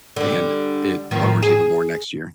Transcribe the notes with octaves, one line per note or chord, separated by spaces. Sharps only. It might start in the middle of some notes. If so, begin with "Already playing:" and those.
D3 G3
A2 D#3 F3
G#4